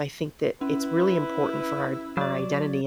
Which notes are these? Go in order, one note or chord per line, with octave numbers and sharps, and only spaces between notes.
C#4 E4 B4
F#3 D5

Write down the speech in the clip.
I think that it's really important for our, our identity.